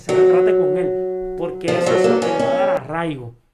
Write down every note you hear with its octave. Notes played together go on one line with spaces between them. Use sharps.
F#3
F3
F#3
A#3
C#4
C#4